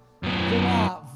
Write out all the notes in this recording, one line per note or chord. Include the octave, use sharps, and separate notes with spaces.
F#2 B3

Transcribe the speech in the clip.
com a